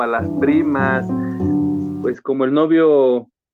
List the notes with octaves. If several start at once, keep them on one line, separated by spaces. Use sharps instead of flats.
G2 E3
C#4
D4
A2 F#3
C4
G2 D3 F#3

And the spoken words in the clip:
A las primas, pues como el novio